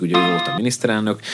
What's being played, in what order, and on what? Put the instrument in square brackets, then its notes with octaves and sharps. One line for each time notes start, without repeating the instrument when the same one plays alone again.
[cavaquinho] F4 D#6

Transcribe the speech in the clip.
ugye ő volt a miniszterelnök,